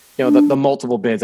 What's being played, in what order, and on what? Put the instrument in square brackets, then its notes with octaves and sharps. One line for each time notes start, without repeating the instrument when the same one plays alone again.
[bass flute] D4